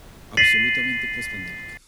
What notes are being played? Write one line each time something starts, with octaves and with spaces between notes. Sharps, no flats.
A6 B6 C7 D#7 F#7